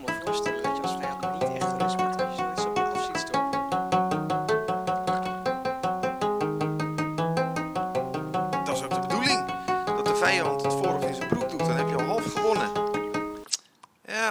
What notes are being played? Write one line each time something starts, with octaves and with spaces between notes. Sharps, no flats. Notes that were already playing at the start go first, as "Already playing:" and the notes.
E4
G#3
E4
C#4
F#3
C#4
F#3
C3
F#3
F#3
F#4
C4
F#4
G#3
F#4
F#4
E4
C#4
C#4
F#3
F#3
D#3
F#3
A3
F#3
F#3
F#3
F#4
C4
C4
F#3
C4
G#3
D#3
D#3
D#4
D#4
E3
C4
D#4
F#3
C3
D#3
F#3
C#4
C3
F#3
C#4
F#4
F#4
F#4
G#3
G#3
C#3
C#3
C#3
F#3
C3
E4
C3
E3
G#3
D#4
D#4
G#4
G#3
G#3
D#4
D#4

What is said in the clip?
me voorstellen dat je als vijand niet echt gerust bent als je zoiets op je af ziet stormen. Dat is ook de bedoeling. Dat de vijand het voorhof in zijn broek doet, dan heb je al half gewonnen. Ja,